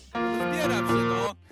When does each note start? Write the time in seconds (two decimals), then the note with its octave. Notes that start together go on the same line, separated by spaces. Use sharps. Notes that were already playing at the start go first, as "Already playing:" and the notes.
0.14 A#3 F4
0.40 F3
0.64 A#2
0.89 A#2 A#4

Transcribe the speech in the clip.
No rozbieram się, no!